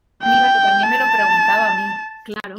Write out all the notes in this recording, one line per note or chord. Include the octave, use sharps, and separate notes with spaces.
G5
A5